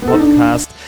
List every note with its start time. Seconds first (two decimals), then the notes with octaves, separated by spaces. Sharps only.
0.02 B3
0.08 A4
0.13 D#4
0.19 D4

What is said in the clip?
Podcast